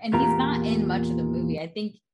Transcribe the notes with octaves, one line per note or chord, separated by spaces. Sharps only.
E2 A#2 F4 G4 A#4 A#5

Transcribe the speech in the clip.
And he's not in much of the movie. I think